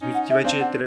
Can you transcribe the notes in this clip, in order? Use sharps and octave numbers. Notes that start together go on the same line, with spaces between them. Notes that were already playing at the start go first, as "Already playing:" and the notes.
Already playing: C#4 D#4
F#5
E5
C4 D4 F5
F#5